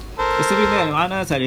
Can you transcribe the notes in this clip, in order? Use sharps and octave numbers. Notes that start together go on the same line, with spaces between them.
A4 A#4 C5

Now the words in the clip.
Este fin de semana